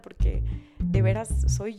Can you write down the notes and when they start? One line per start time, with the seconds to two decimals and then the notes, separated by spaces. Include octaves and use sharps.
0.20 A1
0.34 A1
0.52 D4
0.80 F3
0.94 A2
1.12 D3
1.30 C2
1.47 B2